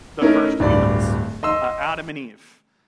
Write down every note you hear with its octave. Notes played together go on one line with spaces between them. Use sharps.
A3 C#4 D#4 E4 A#4
D1 G2 D5 B5
D#5 C6 E6